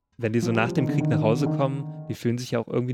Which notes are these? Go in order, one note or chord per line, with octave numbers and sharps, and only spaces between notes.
F3
G3
F3
D#3
D3
D#3
D#3
D3
D#3